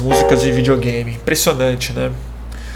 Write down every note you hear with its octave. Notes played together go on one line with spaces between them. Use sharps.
G4 A#4 C#5 G5